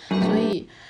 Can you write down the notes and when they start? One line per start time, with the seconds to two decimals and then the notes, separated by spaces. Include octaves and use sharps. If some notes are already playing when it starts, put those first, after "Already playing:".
0.10 F#2 B3 D4 G4 B4 E5
0.22 A2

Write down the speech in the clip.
所以